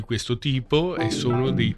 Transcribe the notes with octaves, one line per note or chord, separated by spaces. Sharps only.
E3 E4 G4 C#7
G#2 B2 D3
G4 E5
F#2 C#3 E3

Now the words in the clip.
questo tipo e sono dei